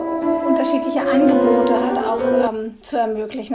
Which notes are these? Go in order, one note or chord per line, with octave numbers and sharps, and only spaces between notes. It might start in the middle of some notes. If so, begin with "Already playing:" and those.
Already playing: E4
D4
C#4 F4
C4
B3
A#3
F4
F#4
G4
A4
A#4
B3 C5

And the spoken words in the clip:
unterschiedliche Angebote halt auch ähm, zu ermöglichen.